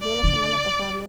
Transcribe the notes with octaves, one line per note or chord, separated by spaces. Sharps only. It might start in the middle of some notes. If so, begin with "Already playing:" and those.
Already playing: D5
D3